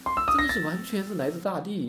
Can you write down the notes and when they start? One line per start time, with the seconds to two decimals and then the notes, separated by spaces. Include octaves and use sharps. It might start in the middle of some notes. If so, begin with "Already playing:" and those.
0.06 C6
0.17 E6
0.28 D#6
0.39 A#6
0.49 A6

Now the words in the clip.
真的是完全是来自大地。